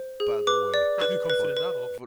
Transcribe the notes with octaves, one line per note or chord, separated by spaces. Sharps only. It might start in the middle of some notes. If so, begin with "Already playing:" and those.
Already playing: C5
G#4
B4 D6
D5
B4
B4
B4